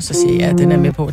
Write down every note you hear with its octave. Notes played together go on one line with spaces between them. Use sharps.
F3
F3